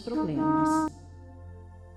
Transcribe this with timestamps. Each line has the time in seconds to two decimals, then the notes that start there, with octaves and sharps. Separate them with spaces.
0.13 D#4
0.34 D#4